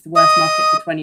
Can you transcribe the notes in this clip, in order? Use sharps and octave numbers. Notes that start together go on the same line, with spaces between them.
D#5 D#6